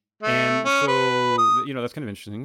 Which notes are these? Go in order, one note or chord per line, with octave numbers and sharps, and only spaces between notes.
A3
C#4
B4
D#6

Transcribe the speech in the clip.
And so you know that's kind of interesting.